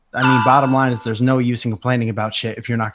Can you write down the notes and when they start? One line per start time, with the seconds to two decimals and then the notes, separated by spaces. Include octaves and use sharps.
0.20 A5 B5 D6 F6 F#6